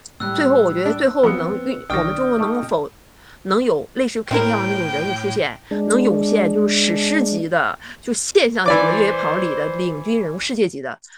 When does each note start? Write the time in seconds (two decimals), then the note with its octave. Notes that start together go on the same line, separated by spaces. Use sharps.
0.20 A2 G3 E6 F#6
0.86 D4
1.23 F3 B3 C4 C#7
1.90 B1 D#3 D4 G5 C#6 D#6 F6 A#6
2.39 A3 D#4
4.31 A2 C4 E4 A#4 G5
5.71 G#3 D4
8.66 E3 C5 D5 D6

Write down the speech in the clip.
最后，我觉得最后能运我们中国能否 能有类似于 K 天王那种人物出现，能涌现就是史诗级的，就现象级的越野跑里的领军人物，世界级的。